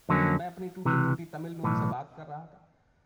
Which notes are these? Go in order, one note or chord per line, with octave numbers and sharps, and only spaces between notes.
F2 D3 F#3 A#3 C#4
C#2 C3 E3
B1 A2 E3